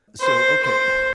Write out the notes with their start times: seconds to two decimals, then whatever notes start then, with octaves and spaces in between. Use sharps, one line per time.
0.20 C5
0.63 C5